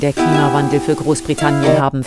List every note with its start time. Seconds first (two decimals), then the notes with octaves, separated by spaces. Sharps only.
0.17 B3 E4 G4
0.32 G4 E5 G#5
1.38 E4 F5
1.63 D#3 G3 A#4 D5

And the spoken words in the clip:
der Klimawandel für Großbritannien haben